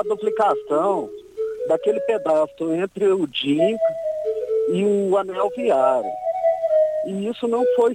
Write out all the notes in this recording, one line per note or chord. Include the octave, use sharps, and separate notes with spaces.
G#4
G#4
A4
G#4
E4
F#4
G#4
A4
B4
C#5
E5
E5
D#5
A4
B4
A4
B4
C#5
D#5
F#5
E5
F#5
E5
E5
D#5
B4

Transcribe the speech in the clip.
a duplicação daquele pedaço entre o DIM e o anel viário. E isso não foi